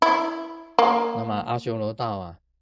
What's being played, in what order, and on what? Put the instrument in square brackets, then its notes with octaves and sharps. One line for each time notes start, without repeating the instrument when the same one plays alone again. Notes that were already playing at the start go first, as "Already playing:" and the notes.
[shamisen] E4
A#3